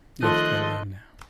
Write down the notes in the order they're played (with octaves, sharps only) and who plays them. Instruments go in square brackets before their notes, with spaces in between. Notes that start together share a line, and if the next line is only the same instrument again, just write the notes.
[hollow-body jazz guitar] D#3 [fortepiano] F3 A3 [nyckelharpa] D#5 C6 [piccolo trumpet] F#6